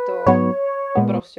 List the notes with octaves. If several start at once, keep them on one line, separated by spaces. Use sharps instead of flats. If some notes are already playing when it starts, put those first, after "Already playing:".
Already playing: B4
G#2 F#3 B3 C#5
A#2 G#3 B3